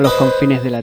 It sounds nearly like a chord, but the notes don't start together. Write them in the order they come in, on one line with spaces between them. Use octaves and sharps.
D#5 B4 C5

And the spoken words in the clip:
los confines de la